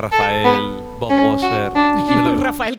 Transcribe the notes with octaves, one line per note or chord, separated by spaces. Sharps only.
A4
B3
C#4
F#4
D4
D4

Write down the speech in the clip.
Rafael Bob Wasser Y no, le- Rafael,